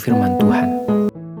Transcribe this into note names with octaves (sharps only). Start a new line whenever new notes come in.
B3
G#3
B3
G#3